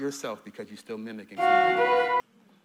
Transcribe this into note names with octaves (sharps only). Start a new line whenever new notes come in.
F#4 F5
B4